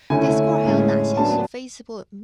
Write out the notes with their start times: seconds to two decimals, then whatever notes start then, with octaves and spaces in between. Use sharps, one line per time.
0.10 D3 A3 C#4 E4 G#5
0.65 A2 G#3 C#4
1.17 F#3 B3 D4 A5